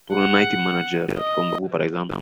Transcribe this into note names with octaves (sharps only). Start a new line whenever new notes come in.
F#5
D#5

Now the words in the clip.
pour un IT manager comme vous, par exemple?